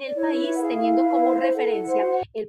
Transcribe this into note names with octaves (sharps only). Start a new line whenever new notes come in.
D5
E4 C#5
B4
E4
F#5
G#4 F5
E4
B4
E4
C5
E4
A4 F#5
E4
C5
F#4